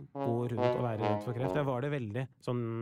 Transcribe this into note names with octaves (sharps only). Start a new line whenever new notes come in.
C#3
B2
G#2
F#2